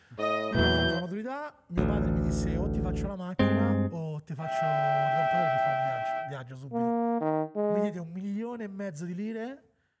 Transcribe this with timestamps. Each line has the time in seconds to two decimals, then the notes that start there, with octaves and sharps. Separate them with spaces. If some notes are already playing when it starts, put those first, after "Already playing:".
0.18 A2 D#5
0.55 E2 A#2 E3 F#3 G6
1.78 A1 D2
3.39 G2 G#3 C4
4.43 E5 G5
6.73 A#3
7.21 D#3
7.55 G#3